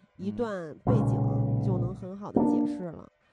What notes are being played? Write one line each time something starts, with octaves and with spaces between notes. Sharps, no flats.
B1 A#2 C#3 G#3
A#3 D4